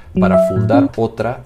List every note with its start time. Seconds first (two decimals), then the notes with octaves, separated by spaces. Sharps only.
0.17 F#3
0.34 E5
0.56 A2
0.73 C#4